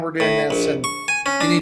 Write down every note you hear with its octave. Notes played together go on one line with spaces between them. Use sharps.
A2
A#1
C#6
G#5
C#4
D4